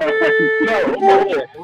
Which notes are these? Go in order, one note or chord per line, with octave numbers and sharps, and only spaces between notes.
A4
G4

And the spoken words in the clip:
Não,